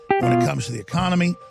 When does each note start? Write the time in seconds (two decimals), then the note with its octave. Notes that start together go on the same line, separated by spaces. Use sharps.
0.11 G4
0.22 B2 F4